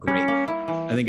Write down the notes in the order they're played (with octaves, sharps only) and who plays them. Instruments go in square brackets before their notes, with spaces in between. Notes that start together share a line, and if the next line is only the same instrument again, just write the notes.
[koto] G3 [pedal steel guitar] C#4
[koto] A#3
E4
E3